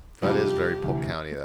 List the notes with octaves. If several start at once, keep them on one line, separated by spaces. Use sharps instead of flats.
F2 C3 G3 D4 F4 G4
D2 C3 E3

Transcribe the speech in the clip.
That is very Polk County though.